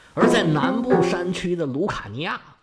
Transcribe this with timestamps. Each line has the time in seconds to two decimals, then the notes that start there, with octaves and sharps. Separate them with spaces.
0.21 F3 F#3 G#3 B3 E4 F4
0.63 C4
0.90 F3 F#4 G4 C#5